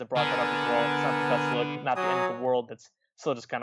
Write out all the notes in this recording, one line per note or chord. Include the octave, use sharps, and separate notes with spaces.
D3 B3 A#4 G#5 A5
F#3 G#5 A#5 D#6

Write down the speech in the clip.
have brought that up as well. It's not the best look not the end of the world that's still just kind